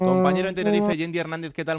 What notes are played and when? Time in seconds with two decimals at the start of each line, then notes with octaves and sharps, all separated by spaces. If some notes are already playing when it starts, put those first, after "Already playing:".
Already playing: F#3
0.60 G#3